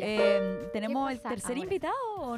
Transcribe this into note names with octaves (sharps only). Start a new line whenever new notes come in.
A#4 D5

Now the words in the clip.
Eh, ¿Tenemos ¿Qué el tercer ahora? invitado o